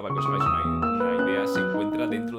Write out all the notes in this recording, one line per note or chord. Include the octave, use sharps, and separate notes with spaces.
C#3 C#6
D#6
C#3 C#6
E6
E2 D#6
E2
A#3 E6
B4
C#4 F#6
B4
F#3 F#6
D#4
D#4
A#3